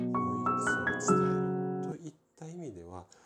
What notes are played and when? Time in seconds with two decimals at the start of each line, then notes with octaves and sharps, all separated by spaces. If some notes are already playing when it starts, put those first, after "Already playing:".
Already playing: B2 F#3
0.14 C#6
0.46 E6
0.67 F#6
0.87 G#6
1.08 C#3 F#3 E6